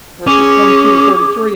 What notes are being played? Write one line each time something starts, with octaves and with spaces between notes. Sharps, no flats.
C#4 G#4 D6